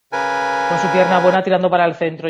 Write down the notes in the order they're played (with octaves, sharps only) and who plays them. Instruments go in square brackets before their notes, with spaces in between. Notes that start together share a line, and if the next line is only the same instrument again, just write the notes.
[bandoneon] C#3 A#4 B4 G#5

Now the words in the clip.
Con su pierna buena tirando para el centro.